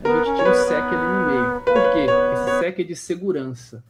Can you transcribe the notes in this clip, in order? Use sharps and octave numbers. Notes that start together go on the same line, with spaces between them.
B3 A#4
C#4
C#5
B3 B4
B3
A#3 B4
C#5
B4
B3 C#5
C#5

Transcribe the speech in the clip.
A gente tinha um SEC ali no meio. Por quê? Esse SEC é de segurança.